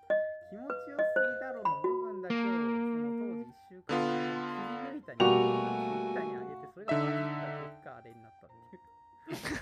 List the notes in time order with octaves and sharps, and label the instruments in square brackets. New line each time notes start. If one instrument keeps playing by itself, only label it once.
[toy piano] D#5
B4
D#5
C5
B5
F#4
[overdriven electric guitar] A#3
[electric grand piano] D3 B3 F4
[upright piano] B2 [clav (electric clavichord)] G3 A#3 G4 [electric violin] A3 G#5 [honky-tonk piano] F#4 F7
[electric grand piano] D3 D#4 E5 E6